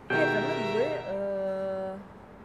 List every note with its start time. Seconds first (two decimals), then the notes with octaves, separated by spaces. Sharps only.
0.10 B2 D#3 G4 G#4 A#4 E5 G5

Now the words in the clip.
Iya karena gue eh